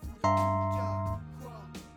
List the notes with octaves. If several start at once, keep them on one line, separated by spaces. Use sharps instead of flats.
G2 E5 A#5 C6